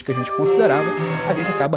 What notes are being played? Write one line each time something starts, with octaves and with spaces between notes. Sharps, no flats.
G4 D5
F3
A2 D4 G#4
C3 D#3 E3
D#2 B2 C#5
G3 F4 G#4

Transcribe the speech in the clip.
que a gente considerava, a gente acaba